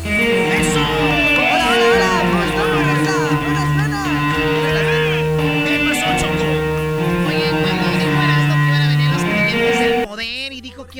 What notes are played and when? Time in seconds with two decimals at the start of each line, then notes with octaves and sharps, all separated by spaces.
0.05 G#3
0.18 A#3
0.32 F#3
0.45 D#3
0.59 D#3
0.71 D3
0.85 D#3
0.98 D4
1.12 D4
1.39 B3
1.65 A#3
1.92 F#3
2.18 F3
2.45 D#3
2.72 D3
2.99 D#3
3.25 D3
3.42 D3
4.05 D3
4.33 D#3
5.39 D4
5.65 D4
5.92 B3
6.05 D#3
6.13 F3
6.19 D#3
6.32 D#3
6.99 F3
7.25 D#3
7.52 D#3
7.65 F#3
7.79 F3
7.92 D#3
8.05 D3
9.12 F3
9.26 G#3
9.52 A#3
9.65 B3
9.73 A#3
9.81 B3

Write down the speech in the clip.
¡Eso! Hola, hola, hola, ¿cómo estamos, Rosa? Buenas, buenas. ¿Qué pasó, Choco? Oye, cuando dijo Erasmo que iban a venir los creyentes del poder y dijo que